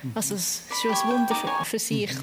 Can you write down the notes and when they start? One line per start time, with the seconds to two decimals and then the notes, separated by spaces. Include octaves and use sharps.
0.70 D5 B5
0.89 G4 C#5
1.10 G5
1.31 D#4 D6
1.47 C#5 G#5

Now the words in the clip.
Also es ist schon ein Wunder für, sich.